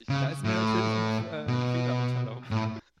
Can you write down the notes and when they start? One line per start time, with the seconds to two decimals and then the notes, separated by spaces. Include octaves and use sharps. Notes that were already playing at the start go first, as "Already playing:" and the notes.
0.09 C#3
0.44 A2
1.47 B2
2.51 A2